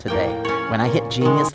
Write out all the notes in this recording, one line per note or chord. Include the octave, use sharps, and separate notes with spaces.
A2 A#3 G5
C#4 C#5
A#2
D#3 G#3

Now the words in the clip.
today. When I hit genius